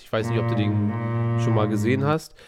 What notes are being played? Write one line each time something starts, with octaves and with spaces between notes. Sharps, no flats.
A#2
G#2
A#2
G#2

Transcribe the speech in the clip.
Ich weiß nicht, ob du den schon mal gesehen hast.